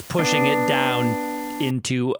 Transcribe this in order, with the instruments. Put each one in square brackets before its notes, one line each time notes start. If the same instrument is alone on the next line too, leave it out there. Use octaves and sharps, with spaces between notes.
[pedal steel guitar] B3 D4